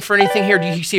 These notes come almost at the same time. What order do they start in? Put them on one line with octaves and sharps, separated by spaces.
G5 B4 D5